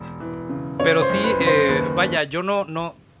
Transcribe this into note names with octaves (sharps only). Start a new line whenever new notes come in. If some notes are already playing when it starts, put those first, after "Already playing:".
Already playing: E1
E3
C#3
C#3 C#5
C5
F#1
B4
C#3
C5
D#2 B4